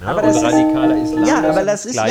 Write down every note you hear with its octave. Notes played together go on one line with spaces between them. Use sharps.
D#4 A#4 D#5
F5
D#4 A#4 D#5 G5
D#4 A#4 F5
D#4 A#4
F4 C5 D#5 G5